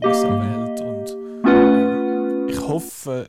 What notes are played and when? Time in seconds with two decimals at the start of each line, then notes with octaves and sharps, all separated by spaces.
0.02 A#3 G4 D#5
1.44 A3 B3 C#4 F4 B4 F#5